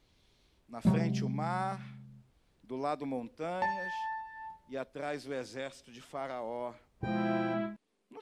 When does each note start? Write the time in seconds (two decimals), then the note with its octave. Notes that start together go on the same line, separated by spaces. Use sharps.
0.85 C3 F#3 G#3
3.62 A5
7.03 B2 F3 G#3 E4 G5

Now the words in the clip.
Na frente o mar, do lado montanhas e atrás o exército de Faraó. Não